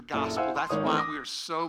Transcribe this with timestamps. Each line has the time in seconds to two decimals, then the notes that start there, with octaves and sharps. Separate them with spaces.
0.13 A#1 F#2 E4 A4
0.37 E4 C5 F5 F#5 G#5 E6
0.56 C6
0.69 G#1 D#3 C#5 D#6
0.83 E3 A3 C4 D#4 A#4
0.98 D6 D#6 A#6